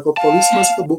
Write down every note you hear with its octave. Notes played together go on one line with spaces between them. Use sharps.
F5 A5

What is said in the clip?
Copa Paulista, mas acabou